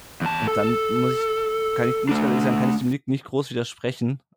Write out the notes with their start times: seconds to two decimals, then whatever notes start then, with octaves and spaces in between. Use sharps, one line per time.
0.21 E2 A5
0.48 A4
2.09 A3 D4